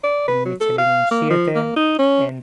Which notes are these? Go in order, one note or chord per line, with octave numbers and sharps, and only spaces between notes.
D5
B4
F#3
A4
F5
A#3
F3
A#3
D#4
C#4